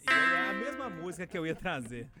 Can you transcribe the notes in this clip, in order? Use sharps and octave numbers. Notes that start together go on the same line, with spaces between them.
C4 E4